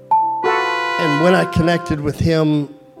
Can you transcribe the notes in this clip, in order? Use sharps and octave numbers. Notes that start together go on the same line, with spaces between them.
A5
F4 F#4 A4 B4 F#5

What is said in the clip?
And when I connected with Him,